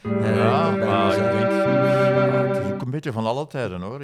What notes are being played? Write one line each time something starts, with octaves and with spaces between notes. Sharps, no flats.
A2 G3 G#4
E4
C3 B3 C#4